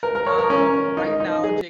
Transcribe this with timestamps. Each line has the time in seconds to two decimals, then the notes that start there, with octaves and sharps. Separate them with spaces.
0.03 A#4
0.15 A#4
0.26 C#5
0.38 A#4
0.50 C#4
0.97 D#4
1.20 D#4
1.44 G#4